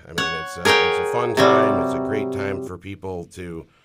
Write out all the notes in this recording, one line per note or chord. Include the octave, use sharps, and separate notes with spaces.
C#5 F#5
G#4 A#4 C#5 F#5 G5
C3 F#3 G3